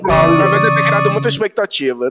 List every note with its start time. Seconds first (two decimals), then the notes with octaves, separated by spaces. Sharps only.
0.09 C#3 E3 B3 D5 C#6 D#6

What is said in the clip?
com a- Talvez eu tenha criado muita expectativa.